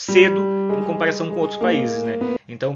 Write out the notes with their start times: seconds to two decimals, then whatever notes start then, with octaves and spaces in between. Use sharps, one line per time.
0.08 G3
0.69 G#3
1.30 G#3
1.61 A#3
2.21 B3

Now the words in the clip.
cedo em comparação com outros países, né? Então,